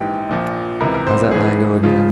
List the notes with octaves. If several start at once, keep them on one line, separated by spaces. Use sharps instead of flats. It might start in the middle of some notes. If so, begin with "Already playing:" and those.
Already playing: A#1 G#2 E3 G4
A#1 A#2 F3
C#2 C3 E3 A#4
A#4
C5
G#1 G2 E3 G#4
C#3 F3 F4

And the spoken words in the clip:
How's that line go again?